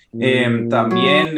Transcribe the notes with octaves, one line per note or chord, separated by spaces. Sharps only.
A#2
F#3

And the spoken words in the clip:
Eh, también.